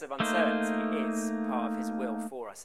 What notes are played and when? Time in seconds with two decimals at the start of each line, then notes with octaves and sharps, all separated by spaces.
0.20 A3 A#3 D#4 C5